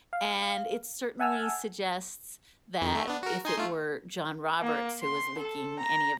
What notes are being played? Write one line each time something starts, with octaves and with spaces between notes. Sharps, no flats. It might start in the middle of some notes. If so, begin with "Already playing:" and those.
F5
E5 F#5 G#5 A5 E6 F6
F2
A3
B3 D4
F#4 A#4
D#4 G#5 C6
A3 F4
A#3
C6
A4
A#5